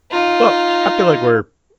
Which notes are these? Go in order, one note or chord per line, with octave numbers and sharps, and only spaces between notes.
D#4 F4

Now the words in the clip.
Well, I feel like we're